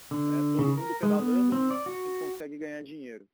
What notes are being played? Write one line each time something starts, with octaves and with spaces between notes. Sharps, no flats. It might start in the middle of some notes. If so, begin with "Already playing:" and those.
D3
C#3
A#4
G#3
B3
C4
D5
F#4